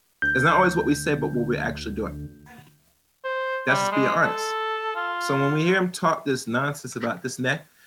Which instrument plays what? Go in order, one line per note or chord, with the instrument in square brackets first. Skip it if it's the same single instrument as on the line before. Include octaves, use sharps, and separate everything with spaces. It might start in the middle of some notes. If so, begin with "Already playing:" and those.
[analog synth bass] D2 [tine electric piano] G6
[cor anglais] C5
G3
G#3
A4
F4